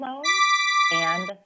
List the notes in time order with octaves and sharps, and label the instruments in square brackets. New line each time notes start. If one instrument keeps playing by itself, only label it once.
[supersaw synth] D6 B6